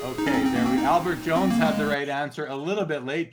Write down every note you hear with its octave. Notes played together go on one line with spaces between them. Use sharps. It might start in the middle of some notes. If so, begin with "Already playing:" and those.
Already playing: G#4
D#4
C#4
C4
C4
A#3
C4
D#4
C4
A#3
G#3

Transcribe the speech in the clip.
Okay, there we. Albert Jones had the right answer a little bit late.